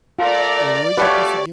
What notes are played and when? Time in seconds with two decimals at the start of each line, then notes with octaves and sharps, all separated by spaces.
0.19 A3 F4 A#4 D5 A#5
0.97 A3 F4 G4 B4 C#5 F#5